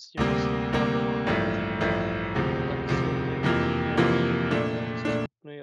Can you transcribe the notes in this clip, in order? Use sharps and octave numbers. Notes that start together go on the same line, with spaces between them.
D2 C3 G3 A#3
D2 C3 G3 A#3
A1 G2 F3 A3 E4
A1 G2 F3 A3 E4
E1 D2 C3 F3
E1 D2 C3 F3
F2 C3 E3 A#3 F4
F2 C3 E3 A#3 F4
A#2 A3 D4
A#2 A3 D4